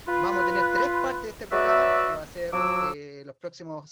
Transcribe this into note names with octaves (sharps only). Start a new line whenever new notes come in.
F4 B4
F#3 F#4 B4 D5 E5
F3 F#3 F#4 D6 E6